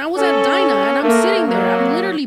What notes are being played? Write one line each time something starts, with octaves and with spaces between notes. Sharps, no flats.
C#4 A4
A3 A#3
F#3 A#3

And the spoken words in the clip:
I was at Dinah and I'm sitting there. I'm literally